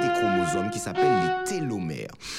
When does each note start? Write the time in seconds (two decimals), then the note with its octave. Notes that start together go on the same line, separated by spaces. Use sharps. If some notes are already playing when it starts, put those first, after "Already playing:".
Already playing: F4
0.96 F#4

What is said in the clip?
des chromosomes qui s'appelle les télomères.